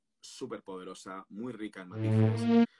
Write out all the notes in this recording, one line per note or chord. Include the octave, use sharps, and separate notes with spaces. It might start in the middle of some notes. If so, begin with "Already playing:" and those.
A2
A#3